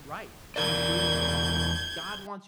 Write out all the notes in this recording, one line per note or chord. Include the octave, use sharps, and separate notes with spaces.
E2 A#4 D5 G6 G#6